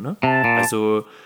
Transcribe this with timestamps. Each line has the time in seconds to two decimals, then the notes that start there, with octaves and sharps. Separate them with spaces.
0.23 C3 A5
0.44 A#2